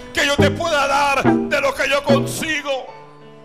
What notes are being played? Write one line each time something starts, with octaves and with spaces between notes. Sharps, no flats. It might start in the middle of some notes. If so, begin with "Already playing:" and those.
G2 D#3 G#3 D#4 G4
B2 A#3 E4 G4
B2 A#3 E4 G4